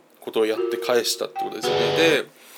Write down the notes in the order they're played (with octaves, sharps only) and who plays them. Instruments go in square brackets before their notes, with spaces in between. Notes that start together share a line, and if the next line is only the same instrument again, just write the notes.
[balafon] F4 F#4 A#4
G5
[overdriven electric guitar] G3 B3 [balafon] F#4 G#4 B4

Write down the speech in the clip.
ことをやって返したってことですよね。で